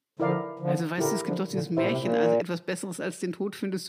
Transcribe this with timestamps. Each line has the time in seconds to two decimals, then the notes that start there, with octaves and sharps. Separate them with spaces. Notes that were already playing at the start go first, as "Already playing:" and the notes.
0.19 D3 F3 E4 A#4 D5 F5
0.59 D3 F3
0.98 A#2 D3 E4 G4 A#4
1.24 D3 F3
1.51 A#2 D3
1.77 A#2 E4 G4 C5 E5
1.87 C3
1.97 A#2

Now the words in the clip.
also weißt du, es gibt doch dieses Märchen, also etwas Besseres als den Tod findest